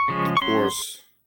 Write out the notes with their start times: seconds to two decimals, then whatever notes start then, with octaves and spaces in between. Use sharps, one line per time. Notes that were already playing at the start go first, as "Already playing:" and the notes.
Already playing: C#6
0.08 C#3 F3 G#3
0.37 C#6
0.41 F#3 C#4 C6